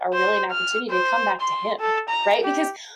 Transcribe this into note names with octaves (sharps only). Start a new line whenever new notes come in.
C5
F6
C5
C6
A4
A#5
G4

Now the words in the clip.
are really an opportunity to come back to Him, right? Because